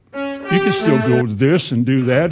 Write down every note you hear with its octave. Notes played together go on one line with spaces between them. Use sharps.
C#4
G4
A3